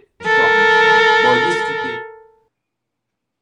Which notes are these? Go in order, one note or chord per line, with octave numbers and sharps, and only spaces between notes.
A4 A#4